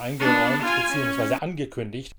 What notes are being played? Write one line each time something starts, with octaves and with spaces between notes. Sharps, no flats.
B3 D4
F4 G#5
C#4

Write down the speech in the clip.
eingeräumt bzw. angekündigt,